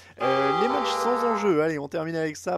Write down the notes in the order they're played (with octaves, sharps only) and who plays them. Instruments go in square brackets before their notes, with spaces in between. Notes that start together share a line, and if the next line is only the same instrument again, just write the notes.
[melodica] C#4 G#4 [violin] G4 B4
[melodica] G#3 A#3 A4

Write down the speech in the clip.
Euh, les matchs sans enjeu, allez, on termine avec ça.